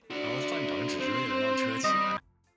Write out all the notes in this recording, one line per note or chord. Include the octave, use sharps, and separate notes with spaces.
D4 F#4
C4 C5
G3 D#5